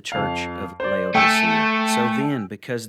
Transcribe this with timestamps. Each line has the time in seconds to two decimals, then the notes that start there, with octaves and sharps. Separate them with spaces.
0.12 F2 F5
0.80 C5 D5
1.15 A3 G5 G#5 E6